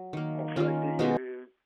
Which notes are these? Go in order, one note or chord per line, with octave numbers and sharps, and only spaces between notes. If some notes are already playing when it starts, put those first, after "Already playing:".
Already playing: F#3
D#3 A#3
D#3 A#3 C#4 F4
B2 G#3 B3 D#4 F#4